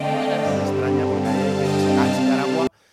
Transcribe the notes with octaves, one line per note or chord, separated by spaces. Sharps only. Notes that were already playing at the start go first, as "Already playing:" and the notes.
Already playing: D3 A3 C4 D5 D#5 F5 G5
G2 D3 G3 C4
F5 A5
D#5 G5
C3 G3 C4 F5 A5